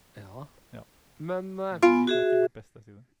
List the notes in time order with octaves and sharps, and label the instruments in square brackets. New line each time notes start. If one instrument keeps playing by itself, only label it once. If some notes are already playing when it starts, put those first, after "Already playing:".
[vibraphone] B3 G#5 [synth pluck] F4
[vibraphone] F#4 G#4 E5